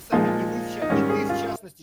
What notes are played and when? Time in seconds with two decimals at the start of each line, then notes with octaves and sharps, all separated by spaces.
0.12 A#2 F3 G#3 D#4
0.82 D#4
0.90 G#2 D#3 G3 C#4
1.10 G#4
1.29 F4